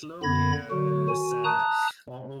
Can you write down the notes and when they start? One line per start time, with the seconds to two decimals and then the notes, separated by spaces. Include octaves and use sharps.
0.23 F#2 D3 B3 B5 G#6 A#6
0.70 D3 F#3 F#4
1.08 D#3 F#4 G#5
1.44 A5 A#5 D#6 F#6